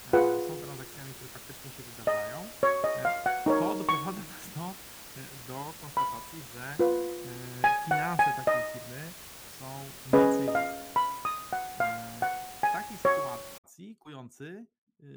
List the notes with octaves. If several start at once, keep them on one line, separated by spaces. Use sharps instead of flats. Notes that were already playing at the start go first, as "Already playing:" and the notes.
F4 G#4 B4 F#5
D#5
C#5
D#5
F5
F#5
D#4 A#4 C#5
C#6
B5
F4 B4
G#5
F#5
G#5
D#5
C#4 G#4 B4 D#5
D#5
F5
B5
D#6
F#5
F5
F#5
G#5
C#5